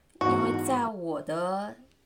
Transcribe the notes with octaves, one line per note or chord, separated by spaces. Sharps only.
E2 G#2 F#4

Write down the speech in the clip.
因为在我的